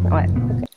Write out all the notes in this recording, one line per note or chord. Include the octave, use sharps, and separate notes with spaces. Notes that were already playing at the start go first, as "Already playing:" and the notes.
Already playing: F#2 F3
F#1
A#2 B3